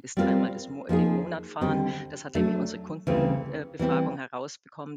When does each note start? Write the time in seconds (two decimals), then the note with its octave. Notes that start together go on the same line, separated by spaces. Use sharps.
0.17 G3 C4 F4 A#4 D5
0.89 F3 A#3 D#4 G#4
1.61 D#2 D3 G3 C4
2.35 F#3 A3 D4
3.07 D2 C#3 E3 G3 C4
3.79 E3 G3 C4 E4